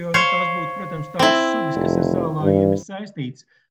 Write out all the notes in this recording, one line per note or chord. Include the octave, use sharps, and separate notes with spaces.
C5 C#5 F5
C4 E4
F1
G2